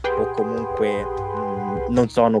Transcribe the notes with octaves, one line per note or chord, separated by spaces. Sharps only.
G4 G#4 B4 F#5 G5 C6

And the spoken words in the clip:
o comunque mh, non sono